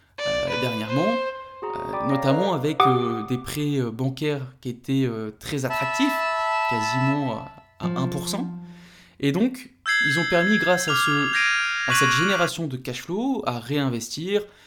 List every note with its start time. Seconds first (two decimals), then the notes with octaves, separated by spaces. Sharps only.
0.18 D5
0.49 B4
0.87 C5
1.62 F#4 G#4 A#5
1.93 D5 G5 B5 D6
2.10 C#5 F5 A#5 A#6
2.30 A4 B4 C#5 D#5 F5 A#5
2.80 G4 F#5 D6 D#6
5.70 E5 A5 B5
7.83 F3
9.86 E6 G6 G#6 C7 F#7
10.88 D6 F6 F7
11.33 G6 G#6 A#6 C7 D7 D#7
11.90 C#6 F#6 B6 D#7 F#7